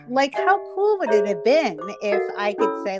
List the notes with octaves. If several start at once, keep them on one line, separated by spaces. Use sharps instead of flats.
G4 D#5 E5 F#5 G#5
G#4 C5 C#5 E5 A#5
C5 D6
F#4 A4 A#4 D#5 F5 F#5
C#4 E4 A4 C#5 B5 E6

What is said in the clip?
like how cool would it have been if i could say